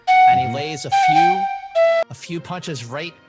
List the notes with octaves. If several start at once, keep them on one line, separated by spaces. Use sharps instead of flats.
F#5
G5
F#5
G5
E5